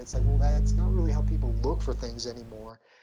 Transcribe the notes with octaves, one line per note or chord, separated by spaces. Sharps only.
G#1 G#2